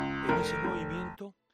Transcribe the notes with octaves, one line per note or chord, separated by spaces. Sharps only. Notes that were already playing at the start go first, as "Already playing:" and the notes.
Already playing: C#2
F1 A#4
F1